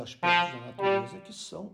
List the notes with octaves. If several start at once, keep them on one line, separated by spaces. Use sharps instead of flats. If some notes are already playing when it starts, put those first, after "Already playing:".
F3
G3